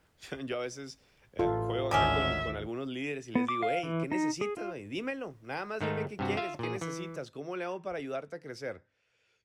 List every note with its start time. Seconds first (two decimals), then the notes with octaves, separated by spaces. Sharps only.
1.39 A1 F4 A4
1.91 G#1 D2 D3 G#3 C#4 E5
3.35 B3
3.48 D6
3.63 F5
3.83 E3
4.12 D#4
4.41 G#4
4.57 F4
5.81 G#2 D#3 A3 D#4
6.19 G2 C3 F#4
6.37 F4 E5 F5
6.59 A#2 G#4
6.81 E3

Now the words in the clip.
Yo a veces eh, juego acá con, con, algunos líderes y les digo, hey, ¿qué necesitas? Dímelo. Nada más dime qué quieres, qué necesitas, cómo le hago para ayudarte a crecer.